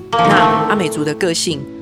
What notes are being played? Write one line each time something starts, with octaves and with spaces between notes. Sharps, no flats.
A#3
F3
D#3
C4
A3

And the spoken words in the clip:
那阿美族的个性。